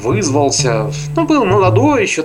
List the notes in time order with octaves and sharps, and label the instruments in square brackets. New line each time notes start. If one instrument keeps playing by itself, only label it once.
[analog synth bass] A#2
D3
A#2
A2